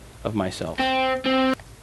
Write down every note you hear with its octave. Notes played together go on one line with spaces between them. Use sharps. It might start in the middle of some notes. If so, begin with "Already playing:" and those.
C4
C4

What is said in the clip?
of myself.